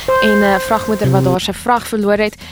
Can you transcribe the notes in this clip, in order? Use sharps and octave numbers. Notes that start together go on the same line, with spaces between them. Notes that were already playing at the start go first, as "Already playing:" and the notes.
C5
C3